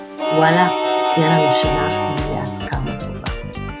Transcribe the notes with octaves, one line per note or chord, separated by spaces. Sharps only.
D#4 F#4 A4